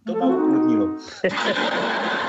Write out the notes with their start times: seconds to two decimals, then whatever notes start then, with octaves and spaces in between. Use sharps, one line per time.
0.06 A3
0.14 A4
0.21 C4
0.29 F#4
0.37 D#4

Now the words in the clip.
To ma ukludnilo.